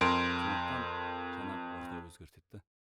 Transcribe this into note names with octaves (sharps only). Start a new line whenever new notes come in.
F2 A#4 C6 D7